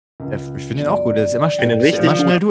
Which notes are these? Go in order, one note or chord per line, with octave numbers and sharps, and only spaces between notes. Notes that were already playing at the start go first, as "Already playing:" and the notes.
C#2
G1 F#3 D5
G5
F3 F4 G4 A#4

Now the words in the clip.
Ja, ich finde ihn auch gut. Der ist immer schnell, ist richtig immer schnell gut.